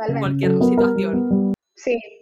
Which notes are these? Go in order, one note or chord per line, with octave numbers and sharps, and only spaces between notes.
C#3
C#3
F#3 A4
B3 A#4
G3 A#4
G3
B3
G3